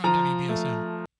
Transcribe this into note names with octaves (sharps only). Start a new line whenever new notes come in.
F3 A#5
A3